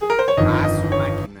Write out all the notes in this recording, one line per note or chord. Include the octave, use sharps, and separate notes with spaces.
G#4
A#4
C5
C#5
G1 F2 D#3 D#5
D#5
C#5